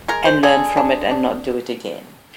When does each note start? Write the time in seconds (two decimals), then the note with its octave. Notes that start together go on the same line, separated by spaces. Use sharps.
0.08 G#3 A#4
0.25 C5
0.43 D3 G#4
0.77 D4
1.11 D4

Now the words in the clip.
and learn from it and not do it again.